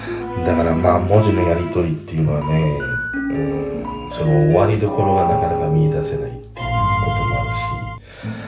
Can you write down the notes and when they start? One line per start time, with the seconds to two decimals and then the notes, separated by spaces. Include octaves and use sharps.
0.17 B3
1.08 E4
2.42 B5
2.80 F#6
3.14 C#4
3.35 G#4
3.85 B5
4.11 D5
4.25 F4
4.51 G#4
4.85 C#3 G3
6.57 A1 F5 C6